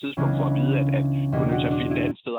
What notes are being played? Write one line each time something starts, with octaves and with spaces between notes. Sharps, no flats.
C#2 C#3 E3 B3 D4
E2 B2 A#3 D4 G4
F#4
D4
E4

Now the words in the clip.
tidspunkt får at vide, at, at du er nødt til at finde et andet sted